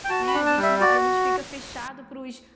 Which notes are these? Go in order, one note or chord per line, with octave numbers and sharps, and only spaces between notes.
G5
F#4 A5
B5
D4
A5
G3
E5
F#4 D5